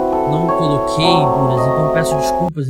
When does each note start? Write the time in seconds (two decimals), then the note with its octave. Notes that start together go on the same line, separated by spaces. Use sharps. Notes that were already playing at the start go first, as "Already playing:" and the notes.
Already playing: E3 C4 E4 F#4
0.12 A4
0.48 C#5
1.03 C3 F#3 A3
1.57 D#5
1.85 E5
2.11 G#5